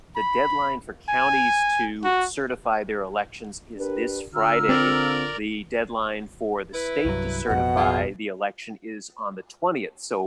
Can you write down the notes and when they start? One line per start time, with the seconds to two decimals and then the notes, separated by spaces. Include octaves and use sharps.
0.16 B5
1.09 G#5
2.04 F#4
3.77 D4 G4 A#4 B4
4.34 D3 F4 A#5 E6 F6
4.69 C4 A#4 D5
6.74 E4 B4
7.05 C2 G2 F#3
7.47 A1 F2 B2 F#5
7.77 F4 G4 G#4